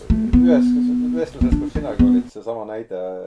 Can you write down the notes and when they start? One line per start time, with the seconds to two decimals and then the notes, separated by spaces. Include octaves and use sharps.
0.10 A3
0.33 B3
1.41 B3
1.52 D4
1.75 D4
1.99 B3